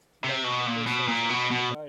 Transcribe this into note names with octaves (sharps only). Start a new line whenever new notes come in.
C3
B2
A#2
B2
A#2
B2
B2